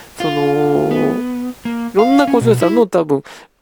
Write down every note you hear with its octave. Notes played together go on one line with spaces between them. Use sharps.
F4
B3
A#3
F5
C#4
B2
E4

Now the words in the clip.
その、いろんな小正寺さんの多分、